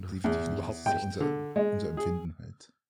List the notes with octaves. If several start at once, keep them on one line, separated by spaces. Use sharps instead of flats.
E2
G5
D3
G#3
G#4